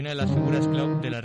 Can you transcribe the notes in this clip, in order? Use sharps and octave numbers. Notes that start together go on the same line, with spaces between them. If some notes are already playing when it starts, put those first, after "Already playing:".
G2
C#3
D#3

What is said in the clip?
una de les figures clau de les